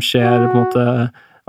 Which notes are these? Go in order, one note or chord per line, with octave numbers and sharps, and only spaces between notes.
F#4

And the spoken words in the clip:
skjer, på en måte, i